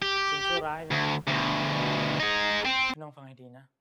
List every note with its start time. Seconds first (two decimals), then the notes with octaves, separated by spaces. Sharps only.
0.02 G4
0.91 D2
1.27 D2 B2
2.20 D#4 G#4
2.65 C4